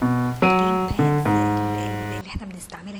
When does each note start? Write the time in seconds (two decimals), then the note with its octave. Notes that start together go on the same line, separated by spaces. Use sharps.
0.02 B2
0.42 F#3 D7 D#7
0.99 D3
1.25 G#2